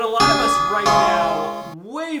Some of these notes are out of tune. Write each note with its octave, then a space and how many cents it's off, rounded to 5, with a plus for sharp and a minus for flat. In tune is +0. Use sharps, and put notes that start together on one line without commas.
D4 -35 G#4 -20 G#5 +0
G#3 +0 F4 -35 C#5 -15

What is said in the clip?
a lot of us right now, way